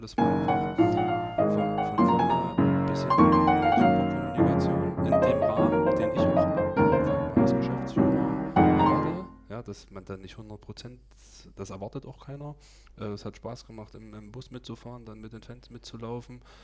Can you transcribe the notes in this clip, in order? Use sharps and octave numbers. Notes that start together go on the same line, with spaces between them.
F#1 F#2 D#3 A#3 G#5
F#5
A#1 G#2 F3 F5
F#5
F5
G#1 G#2 D#3 G#3 D#5
F5
F#5
F#1 F#2 F3 A#3 C6
A#5
G#5
A#5
F#1 F#2 C#3
C6
F2 D#3 A#3 C#6
C6
F#5
F5
F#5
F#2 D#3 F#3 A#3 F5
F#1 F2 C#3 F3 G#3
F2 C#3 G#3
D#5
C5
C#5
D#5
F2 D#3 F#3 A#3 C#5
A#4
C5
C5
F#1 F2 D#3 C#5
D#5
C5
F1 D#2 C#3 A#4
C5
C#5
C2 C3 F#3 A#3
C2 C3 D#3 F#3
F1 F2 D#3 G#3 F#5
A#5
C6